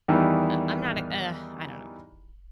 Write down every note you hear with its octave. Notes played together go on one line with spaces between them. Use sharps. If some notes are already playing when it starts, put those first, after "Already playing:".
E2 D#3 E3 G3 D#4 E4